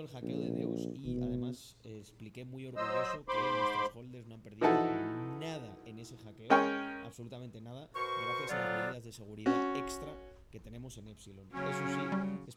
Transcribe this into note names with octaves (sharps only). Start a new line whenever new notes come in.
A#1
F1 B2
F#3 C5 D#5 E6
G#2 C5 B5 C6 D6
E3 F3 D#4 E4 F#4 A4
G#3 C#4 A#4 G5 G#5 C#6
B2 A#4 C5 C#6
F2 D3 F#3 B3 F4 D5
C#4 F#4
C#3 F#3 C#4
G3